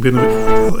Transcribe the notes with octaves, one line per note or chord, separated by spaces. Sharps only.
A2 A4
A2 A4